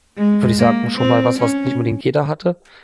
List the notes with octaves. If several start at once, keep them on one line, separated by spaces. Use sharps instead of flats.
G#3
A#3
C4
C#4